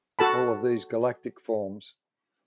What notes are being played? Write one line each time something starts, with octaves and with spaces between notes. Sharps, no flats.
F#4 A4 A5 B5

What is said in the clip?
all of these galactic forms